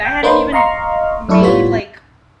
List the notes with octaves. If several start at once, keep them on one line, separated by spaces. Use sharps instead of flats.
G5
A#3 C#4 D#4 B4 C5
D#5 F5 A#5 C6 C#6 F6
F#2 D4 E4 A4 C#6
A2 G3 B3 F4 C#5 B6